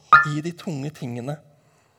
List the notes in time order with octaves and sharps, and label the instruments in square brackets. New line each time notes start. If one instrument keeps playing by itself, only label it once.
[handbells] D#6 F6 A6